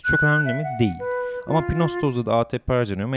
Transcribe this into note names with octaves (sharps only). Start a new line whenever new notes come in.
F#6
E5
F#5
B4
F4